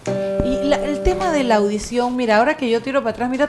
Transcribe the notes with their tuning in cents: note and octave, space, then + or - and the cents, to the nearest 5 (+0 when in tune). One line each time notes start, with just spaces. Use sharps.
G3 -5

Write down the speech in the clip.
Y la- el tema de la audición, mira, ahora que yo tiro para atrás, mira